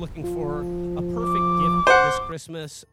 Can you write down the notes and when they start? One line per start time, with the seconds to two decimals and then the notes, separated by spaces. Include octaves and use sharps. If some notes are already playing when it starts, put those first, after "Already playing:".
0.24 F3
1.23 D6
1.87 C5 F#5